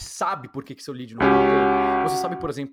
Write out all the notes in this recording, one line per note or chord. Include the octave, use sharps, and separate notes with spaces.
C#2 C#4 F#4 G4